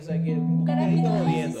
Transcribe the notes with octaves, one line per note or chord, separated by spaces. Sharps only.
E3
B3
E3
B3 F#5
E3
F#5
B3
D#3 G#5